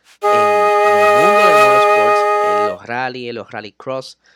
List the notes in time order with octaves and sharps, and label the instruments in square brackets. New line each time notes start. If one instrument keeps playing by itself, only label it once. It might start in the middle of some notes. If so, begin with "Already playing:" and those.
[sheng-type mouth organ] G#4 [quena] D#5